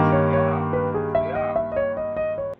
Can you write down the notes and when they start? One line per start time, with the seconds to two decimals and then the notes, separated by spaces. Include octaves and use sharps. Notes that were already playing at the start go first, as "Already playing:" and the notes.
Already playing: G2 D#3 A#3
0.12 C#5
0.33 C#5
0.73 B4
0.94 G#4
1.15 E5
1.35 D#5
1.56 E5
1.72 D#5
1.76 C#5
1.97 D#5
2.17 D#5
2.38 C#5